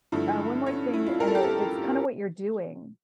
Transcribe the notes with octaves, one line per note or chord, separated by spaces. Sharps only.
G2 D3 F3 A3 E4
C#4
E4
F4
A#4
A4
G4
A4